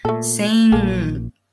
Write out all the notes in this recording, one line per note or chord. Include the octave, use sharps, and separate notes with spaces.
A#2 A3 A4
A#1 A#2 A#3 G#4 A4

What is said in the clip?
sem,